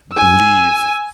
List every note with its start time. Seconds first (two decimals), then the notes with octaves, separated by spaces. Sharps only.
0.13 G#5 E6